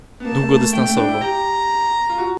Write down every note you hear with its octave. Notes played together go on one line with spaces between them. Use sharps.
B3
A#3 A5
A3
A#3
A3
A3 G5
A3
D4
E4
G4 A#5
F4
F#4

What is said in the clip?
długodystansowo.